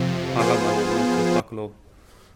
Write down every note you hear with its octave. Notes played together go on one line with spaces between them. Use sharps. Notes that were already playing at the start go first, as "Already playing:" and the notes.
Already playing: F2 C3 F3
F3 B3 F4 G#4 C5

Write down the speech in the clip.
Han lämnar HV nu också, tack och lov.